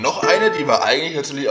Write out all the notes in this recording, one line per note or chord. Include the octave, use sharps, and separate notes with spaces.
A4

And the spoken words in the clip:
noch eine, die war eigentlich natürlich